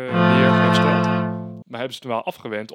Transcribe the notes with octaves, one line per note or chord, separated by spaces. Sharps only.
A2 F3 A3